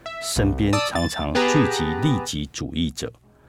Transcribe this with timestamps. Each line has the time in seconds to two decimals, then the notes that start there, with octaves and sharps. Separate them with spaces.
0.06 E5
0.36 C2
0.73 D5 A5 D#6 E6
0.95 A6
1.35 B3 G4 G#4 B4 A5 A#5